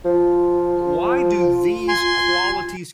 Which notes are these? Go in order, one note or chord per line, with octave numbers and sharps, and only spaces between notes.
F3 F4
G#5 C6